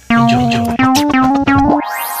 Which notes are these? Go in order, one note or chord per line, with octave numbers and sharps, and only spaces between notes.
A#3
B3
A#3
C4
D4
C4
C#4
C#4
D4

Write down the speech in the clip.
Enjoy. Enjoy.